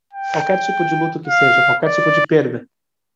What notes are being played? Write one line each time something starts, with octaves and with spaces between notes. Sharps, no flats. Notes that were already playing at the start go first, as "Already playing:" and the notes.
G5
F5
D5